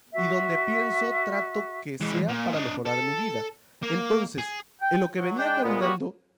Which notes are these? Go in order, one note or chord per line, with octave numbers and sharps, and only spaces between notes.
F#4 E5
E3 G#3
A#2
D4 D#5
A4
A#3
G#4
G5
F#3
G#3 D4 G5
C2 A#2 G#3 B3
F#3 G3 A#3 B3 F#4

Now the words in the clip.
y donde pienso trato que sea para mejorar mi vida. Entonces, en lo que venía caminando,